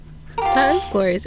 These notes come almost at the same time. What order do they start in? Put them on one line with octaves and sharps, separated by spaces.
A#4 G4 F4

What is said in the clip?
That is glorious.